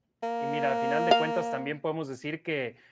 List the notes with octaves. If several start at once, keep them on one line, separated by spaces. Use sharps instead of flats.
A#3
F5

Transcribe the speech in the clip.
Y mira, a final de cuentas también podemos decir que